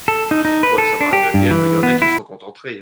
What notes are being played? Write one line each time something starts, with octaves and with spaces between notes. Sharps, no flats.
A4
D#4
D#4
B4
A4
D4
G4
G2
E3
B3
E4